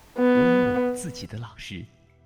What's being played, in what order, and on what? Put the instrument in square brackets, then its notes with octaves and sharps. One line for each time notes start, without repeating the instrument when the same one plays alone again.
[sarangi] B3